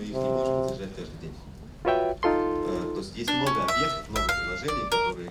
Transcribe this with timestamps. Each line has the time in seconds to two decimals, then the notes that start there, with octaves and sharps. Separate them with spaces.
0.13 C3
1.85 F4 F#4 B4 C#5 E5 G5
2.23 D#4 F4 A4 C6
3.28 D4
3.47 C#4
3.68 E5
4.16 E5
4.29 F5
4.68 D5
4.92 A#4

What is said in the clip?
их не будешь подзаряжать каждый день. Э, то есть есть много объектов, много приложений, которые